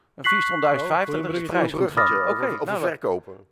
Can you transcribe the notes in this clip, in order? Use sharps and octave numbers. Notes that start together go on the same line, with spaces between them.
C#6 F#6 B6 C7 F#7
B5 D6 D#6 F6 A6 A#6